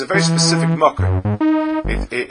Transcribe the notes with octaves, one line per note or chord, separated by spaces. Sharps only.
E3
F#2
G#2
D#4
G1